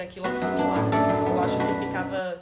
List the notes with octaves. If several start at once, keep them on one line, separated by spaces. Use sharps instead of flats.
B3 F#4 B4
F#2
D4
A2
A3 A4 D5
F#2
B3
B2
D4 F#4 B4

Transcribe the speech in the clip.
aquilo assimilar. Eu acho que ficava